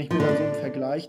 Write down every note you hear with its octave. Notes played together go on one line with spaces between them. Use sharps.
F3
D3
D4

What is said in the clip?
ich mir dann so im Vergleich